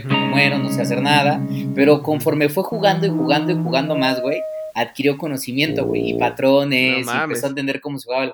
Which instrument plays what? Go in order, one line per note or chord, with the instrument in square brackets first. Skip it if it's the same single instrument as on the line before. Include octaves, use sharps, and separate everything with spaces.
[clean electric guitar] C2 C#3 G#3 C#4 D#4 A#5
[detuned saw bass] E3
[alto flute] D#4
D#5
[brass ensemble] A#1